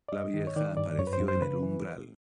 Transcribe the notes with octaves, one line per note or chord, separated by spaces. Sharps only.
D5
G2 D#5
D#3
C#5
D#3 D5
G2 D5
F#2 C#5
B4
C5
F#2
C5
C#3 B4
E3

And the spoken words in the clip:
La vieja apareció en el umbral.